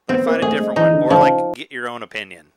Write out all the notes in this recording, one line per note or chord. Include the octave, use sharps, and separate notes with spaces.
B3 C4
A#3
A3 G#4
G#3
E3 D#4
D3
C#3 F3